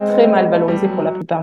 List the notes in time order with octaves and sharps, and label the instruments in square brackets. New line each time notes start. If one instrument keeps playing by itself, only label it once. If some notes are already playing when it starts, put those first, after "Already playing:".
Already playing: [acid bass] G#3 [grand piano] C4
[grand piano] B3
C4
B3
A3
G3
F#3
F#3